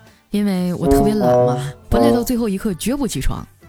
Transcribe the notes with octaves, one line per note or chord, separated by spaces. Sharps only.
C#3
B2
A#2